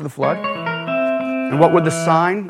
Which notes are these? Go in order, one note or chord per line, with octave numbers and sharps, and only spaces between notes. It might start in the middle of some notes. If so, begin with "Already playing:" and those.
G#3 C#5
C#5
E3
A#4
C4 E5
C4
E3
E3